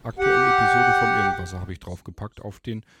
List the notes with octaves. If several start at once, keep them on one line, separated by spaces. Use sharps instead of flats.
G4 F#5